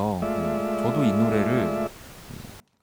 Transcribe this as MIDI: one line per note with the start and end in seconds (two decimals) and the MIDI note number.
0.22 1.87 56
0.22 1.87 57
0.22 1.87 65
0.22 1.87 74
0.22 1.87 76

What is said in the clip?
어, 저도 이 노래를 예,